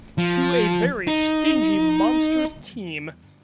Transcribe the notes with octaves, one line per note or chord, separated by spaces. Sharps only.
F3
D#4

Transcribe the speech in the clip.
to a very stingy Monsters team.